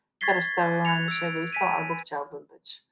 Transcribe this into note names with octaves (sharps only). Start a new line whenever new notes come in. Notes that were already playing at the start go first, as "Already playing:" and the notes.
C#6 G#6 A6 B6 C7 G7
F#6 G#6 A#6 C#7 F7
E6 D7
G#5 B6 D#7